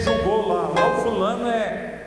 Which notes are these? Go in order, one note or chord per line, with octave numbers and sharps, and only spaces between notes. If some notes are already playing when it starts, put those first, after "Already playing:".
C#5
G#4 C5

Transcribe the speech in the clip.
julgou lá, lá o fulano é,